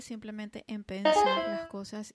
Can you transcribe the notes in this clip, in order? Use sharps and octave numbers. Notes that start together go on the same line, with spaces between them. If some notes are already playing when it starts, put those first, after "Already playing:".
D#4
G#4
C5
E4